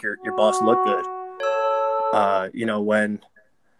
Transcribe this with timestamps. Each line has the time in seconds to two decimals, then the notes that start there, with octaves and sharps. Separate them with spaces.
0.18 F#4
1.40 A4 C#5 E6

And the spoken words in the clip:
your, your boss look good. Uh, you know, when,